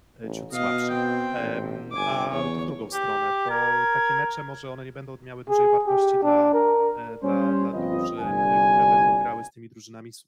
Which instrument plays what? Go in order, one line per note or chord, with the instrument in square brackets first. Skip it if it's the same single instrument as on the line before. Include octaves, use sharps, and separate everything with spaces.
[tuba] A1
[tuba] B2 [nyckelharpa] D#5 F5
[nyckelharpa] C4 G5
[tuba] A1
[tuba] G1 [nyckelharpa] G#5 D6
[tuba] E2 [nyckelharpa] C#5
[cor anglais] G4
[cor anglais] A#4 [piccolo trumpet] G#6
[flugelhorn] G#4
G4
D4
A#4
[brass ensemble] G3 C#4 C5
G1 F3 C4 F4 B4 D#5
G1 C2 G2 G3 D4 G#5